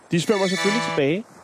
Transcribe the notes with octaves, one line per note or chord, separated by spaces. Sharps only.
A6 B6 C#7
E3 D5